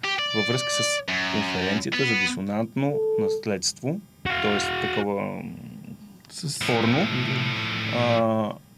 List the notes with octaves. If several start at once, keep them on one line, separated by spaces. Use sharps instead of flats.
G4
D5
F#2
B3
A4
F#4 F5
A2 F3